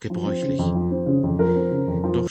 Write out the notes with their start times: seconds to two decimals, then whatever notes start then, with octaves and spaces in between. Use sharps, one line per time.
0.10 F3
0.26 C4
0.43 C#3
0.59 F2
0.75 F3
0.90 C4
1.06 C#3
1.23 F2
1.39 F3 A#4
1.55 C4
1.71 C#3
1.87 F2
2.04 F3